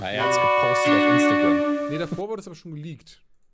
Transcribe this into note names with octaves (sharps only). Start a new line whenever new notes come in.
F#4 D5 B5
D4